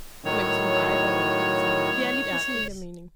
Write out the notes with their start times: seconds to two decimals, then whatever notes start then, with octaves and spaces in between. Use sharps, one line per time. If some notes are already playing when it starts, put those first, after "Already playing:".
0.24 A2 D#3 F#3 C#5